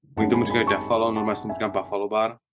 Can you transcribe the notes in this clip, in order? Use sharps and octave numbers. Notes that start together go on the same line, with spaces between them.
G#1 F#2 D#3 G#3 F#5 A5
G#5 B5
G#5 B5
A5 C#6
F#5 A5
E5 G#5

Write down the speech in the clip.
oni tomu říkají Dafalo, normálně se tomu říkám Buffalo Bar,